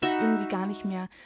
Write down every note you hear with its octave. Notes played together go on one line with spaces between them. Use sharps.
D#4 F#4 E5 B5